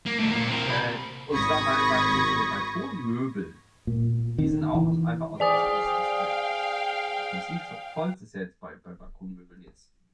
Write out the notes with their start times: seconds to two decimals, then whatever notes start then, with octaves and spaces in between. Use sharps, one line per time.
0.06 A#3
0.19 D#3 A3
0.31 A#2 A#3
0.47 C4 A#4
0.66 C3 B5
1.32 G#1 B5 C#6 D#6 G#6 A#6
3.87 A#2
4.38 D#3
4.75 E3
5.40 G#4 C5 D5 F5 G5 G#5 D#6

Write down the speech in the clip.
äh, und zwar, weil, weil unsere Balkonmöbel, die sind auch aus, einfach aus, aus, aus, aus, ja, aus, aus Massivholz, ist ja jetzt bei, bei Balkonmöbeln jetzt